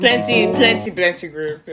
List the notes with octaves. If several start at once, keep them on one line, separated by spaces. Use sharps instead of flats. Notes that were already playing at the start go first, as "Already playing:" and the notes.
G#2
F#3
G#2 D4